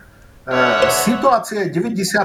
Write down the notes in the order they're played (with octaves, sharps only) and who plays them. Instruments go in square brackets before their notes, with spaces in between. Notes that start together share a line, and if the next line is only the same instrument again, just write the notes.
[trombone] D3 [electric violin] C#5 F#5 [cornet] E5
[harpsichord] C5